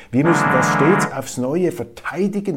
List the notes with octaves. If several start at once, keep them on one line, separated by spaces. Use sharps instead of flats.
D3 E3 F#3 G#3 A#3 D4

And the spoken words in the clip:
Wir müssen das stets aufs Neue verteidigen.